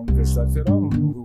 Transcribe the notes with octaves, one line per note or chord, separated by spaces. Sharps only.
C2
G2
D3 D#3